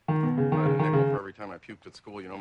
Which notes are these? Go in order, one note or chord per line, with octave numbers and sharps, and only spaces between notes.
D#3
B2
C#3
D#3
C#3
D#3
C#3